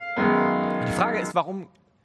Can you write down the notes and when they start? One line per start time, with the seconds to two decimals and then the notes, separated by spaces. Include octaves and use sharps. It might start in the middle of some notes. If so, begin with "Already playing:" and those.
Already playing: F5
0.16 F#2 D#3 G#3 B3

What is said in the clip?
Und die Frage ist, warum,